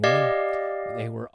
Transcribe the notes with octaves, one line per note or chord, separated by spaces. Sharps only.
G4 D5 D#5 F5